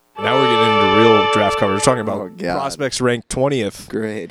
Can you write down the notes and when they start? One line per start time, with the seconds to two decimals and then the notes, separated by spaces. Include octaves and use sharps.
0.21 A4 D5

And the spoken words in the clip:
Now we're getting into real draft coverage. We're talking about Oh, God. prospects ranked twentieth Great.